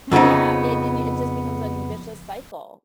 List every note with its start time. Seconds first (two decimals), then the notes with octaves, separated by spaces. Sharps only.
0.12 F2 C#3 B3 C4 D#4